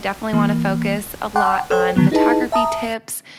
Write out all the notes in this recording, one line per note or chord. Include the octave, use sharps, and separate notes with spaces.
E3 A#3
F#5 G5 A5 C6 D6 F#6
A4 C5 C#5 G5
D3 D#3 F#3 B3
D#4 E4 G#4 B4 D#5 A5
E5 A5 A#5 D#6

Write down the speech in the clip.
definitely want to focus a lot on photography tips,